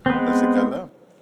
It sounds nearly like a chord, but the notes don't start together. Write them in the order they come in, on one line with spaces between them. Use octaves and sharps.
C4 B3 G#3